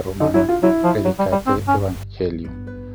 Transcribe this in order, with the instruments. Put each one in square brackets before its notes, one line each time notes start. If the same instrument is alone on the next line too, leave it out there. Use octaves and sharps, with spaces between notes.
[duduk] D3 [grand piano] D#4
[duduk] F#3 [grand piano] E4
[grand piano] F4
[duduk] F#3 [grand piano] E4
[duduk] F3
F#3
G3
G3
C4
C#4